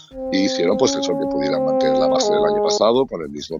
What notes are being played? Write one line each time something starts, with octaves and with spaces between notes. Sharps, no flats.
C4
C#4
C4
G#3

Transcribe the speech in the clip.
Y hicieron pues eso, que pudieran mantener la base del año pasado con el mismo